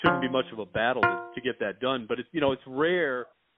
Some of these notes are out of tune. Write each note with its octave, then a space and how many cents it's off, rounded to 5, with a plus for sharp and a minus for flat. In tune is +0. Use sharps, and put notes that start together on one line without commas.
F3 +0 C#4 +20
F4 +0 A#4 +40